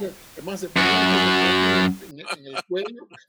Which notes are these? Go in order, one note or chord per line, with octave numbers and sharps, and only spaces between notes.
F#2 F#4